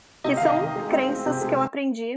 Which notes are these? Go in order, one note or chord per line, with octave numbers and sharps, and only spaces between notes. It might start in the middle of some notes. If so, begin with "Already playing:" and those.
C3 D#5
D#3 F5
D#5
D#3
G#3
C4
C4
C3
G#3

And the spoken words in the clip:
que são crenças que eu aprendi,